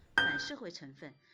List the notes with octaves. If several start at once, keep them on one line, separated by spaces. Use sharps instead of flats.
G6